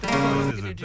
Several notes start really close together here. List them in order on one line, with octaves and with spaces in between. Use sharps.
G3 A#3 C#3